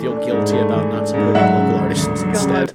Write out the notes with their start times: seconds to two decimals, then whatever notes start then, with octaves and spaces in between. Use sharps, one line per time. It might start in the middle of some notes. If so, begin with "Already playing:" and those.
Already playing: E3 A3
0.10 D4
0.31 G#2
0.52 A3
0.73 E3
0.93 D4
1.14 G#2
1.35 F#3 E5 F#5
1.56 C#3
1.77 D2
1.97 D2
2.18 F#3
2.39 C#3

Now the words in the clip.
feel guilty about not supporting local artisans instead.